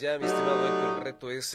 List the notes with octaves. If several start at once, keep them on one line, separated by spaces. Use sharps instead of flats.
F#3 G3 A3 D#4